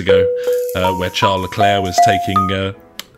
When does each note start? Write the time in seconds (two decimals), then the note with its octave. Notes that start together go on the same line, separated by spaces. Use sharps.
0.09 B4
0.47 B4
0.84 A#5
1.22 B5
1.60 F5
1.98 F5
2.36 D#6